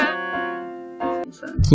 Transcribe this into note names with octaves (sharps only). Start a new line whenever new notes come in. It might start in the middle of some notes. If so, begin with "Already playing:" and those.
Already playing: F#3 C4 F4 C5 F5
C4 F4 C5 F5
D#3 C4 F4 C5 F5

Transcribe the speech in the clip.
Que